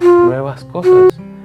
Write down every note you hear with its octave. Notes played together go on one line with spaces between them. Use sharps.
F4
F#4